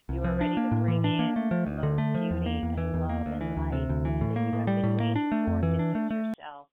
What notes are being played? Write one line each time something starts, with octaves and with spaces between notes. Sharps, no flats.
C2
F3
D4
A#3
A2
E3
D4
A#3
A3
F3
D2
D3
A3
F3
E2
A#3
E2
E3
E2
A#3
D2
E3
D2
C3
D2
E3
A2
A#3
A2
G3
A2
A#3
D4
A3
F2
E3
D4
A3
A3